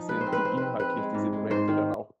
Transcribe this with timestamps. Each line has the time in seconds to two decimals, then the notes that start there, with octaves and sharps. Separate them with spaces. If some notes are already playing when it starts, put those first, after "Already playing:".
Already playing: F3 D#4
0.08 G#3 B4
0.21 C5
0.26 C4
0.33 B4
0.44 C4 C5
0.57 C4 B4
0.79 C4 B4
0.97 G#3
1.14 G#2
1.33 G#3
1.50 G#2 C5
1.68 D#3